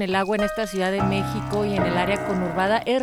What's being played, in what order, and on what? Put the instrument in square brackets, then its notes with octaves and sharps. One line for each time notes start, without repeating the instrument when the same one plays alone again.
[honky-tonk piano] D#7
[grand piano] D#5 G6
[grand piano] C2 G2 [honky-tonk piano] G#5 E6
[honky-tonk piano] B1 D#5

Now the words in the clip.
el agua en esta Ciudad de México y en el área conurbada es